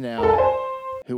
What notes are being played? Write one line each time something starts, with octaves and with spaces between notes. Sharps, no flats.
A#4
A4
A5
G#5
C5